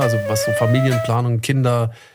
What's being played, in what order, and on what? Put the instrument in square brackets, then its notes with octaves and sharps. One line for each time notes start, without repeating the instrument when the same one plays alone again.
[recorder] D5
D5
C#5
D5
D#5
E5
E5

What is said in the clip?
Also was so Familienplanung, Kinder,